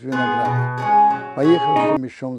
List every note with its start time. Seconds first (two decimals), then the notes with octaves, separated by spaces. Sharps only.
0.12 B3 F4 G#4
0.45 B2
0.78 G#3 C#4 G#4
1.10 F#3
1.43 C#4 G#4
1.76 C#3 D#4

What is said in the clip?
винограда. Поехал с умешом